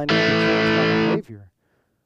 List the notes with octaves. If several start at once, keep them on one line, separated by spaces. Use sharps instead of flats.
E3 A3